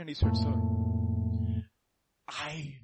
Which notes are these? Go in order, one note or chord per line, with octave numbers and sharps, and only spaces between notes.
F2 A2 A3 A#3